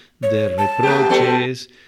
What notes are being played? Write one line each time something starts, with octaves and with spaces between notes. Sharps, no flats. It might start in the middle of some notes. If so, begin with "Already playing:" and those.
C#5
A5
A3 B3 G4
G3 B3 A4